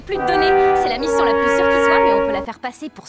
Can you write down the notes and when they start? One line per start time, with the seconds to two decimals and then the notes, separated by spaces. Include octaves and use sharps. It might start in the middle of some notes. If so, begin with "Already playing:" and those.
0.14 D#3 B3 G4
0.99 C#4 A#4